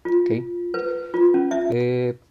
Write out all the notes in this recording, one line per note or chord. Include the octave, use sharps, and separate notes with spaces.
F4
B4
F4
C#4
E5